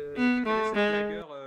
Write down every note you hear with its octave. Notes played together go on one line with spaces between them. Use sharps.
B3
A3
G#3